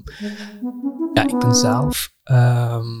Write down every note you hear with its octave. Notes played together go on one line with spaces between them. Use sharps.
G#3
B3
C#4
E4
D4
C#4
B3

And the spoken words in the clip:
ja, ik ben zelf...